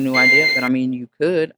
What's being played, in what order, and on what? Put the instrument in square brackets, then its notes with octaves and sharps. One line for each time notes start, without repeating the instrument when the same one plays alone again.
[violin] C7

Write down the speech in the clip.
new idea, but I mean, you could.